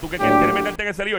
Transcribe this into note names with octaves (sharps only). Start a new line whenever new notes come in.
A2 F#3 A#3 D4 G4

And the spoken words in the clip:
¿Tú que quieres, quieres meterte en ese lío?